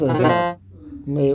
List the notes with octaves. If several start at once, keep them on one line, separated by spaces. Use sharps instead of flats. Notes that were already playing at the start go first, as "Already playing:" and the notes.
E3
D#3
F#3
D#3
F3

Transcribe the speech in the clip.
o sea, eh,